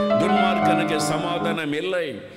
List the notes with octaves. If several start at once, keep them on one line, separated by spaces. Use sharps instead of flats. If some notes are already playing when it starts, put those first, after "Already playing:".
Already playing: G#3 D5
E5
G#3
F#5
F5
D#3 F#5
D4
G#3